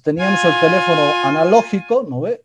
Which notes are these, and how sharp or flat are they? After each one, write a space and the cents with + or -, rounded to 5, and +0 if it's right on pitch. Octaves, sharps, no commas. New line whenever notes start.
F4 +20 G#5 +0